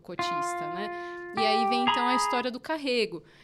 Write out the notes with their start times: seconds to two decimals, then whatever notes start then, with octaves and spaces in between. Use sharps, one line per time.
0.19 F4
1.37 G4
1.87 G#4 A#5 B5 D#6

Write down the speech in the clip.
cotista, né? E aí vem então a história do carrego.